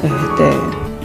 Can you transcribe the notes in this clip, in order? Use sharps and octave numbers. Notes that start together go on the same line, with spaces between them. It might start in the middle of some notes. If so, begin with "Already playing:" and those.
E3 G#3 C#4 D#6
C#6